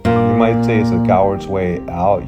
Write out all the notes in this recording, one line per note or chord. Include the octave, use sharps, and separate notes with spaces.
A#2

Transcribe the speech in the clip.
You might say it's a coward's way out.